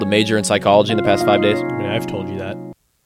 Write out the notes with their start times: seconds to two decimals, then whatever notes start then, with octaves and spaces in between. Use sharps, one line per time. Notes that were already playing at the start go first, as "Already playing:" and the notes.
Already playing: C#4 C#5
0.08 F#3
0.25 F#3
0.41 F#3
0.57 C3
0.73 C3
0.88 C3 F4 F5
1.05 C3 D#4 D#5
1.20 A#3 F4 F5
1.37 C3 D#4 D#5
1.53 C3 C#4 C#5
1.69 C3
1.85 F#3
2.01 F#3